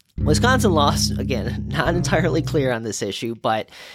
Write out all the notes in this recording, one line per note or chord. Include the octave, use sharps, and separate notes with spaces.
D2 G#2
B1 C#3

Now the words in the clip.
Wisconsin loss, again, not entirely clear on this issue, but